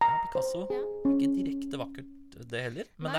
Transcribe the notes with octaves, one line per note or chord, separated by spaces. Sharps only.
A#5
C5
G#4
C#4